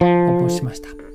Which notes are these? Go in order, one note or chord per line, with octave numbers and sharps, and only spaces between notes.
F3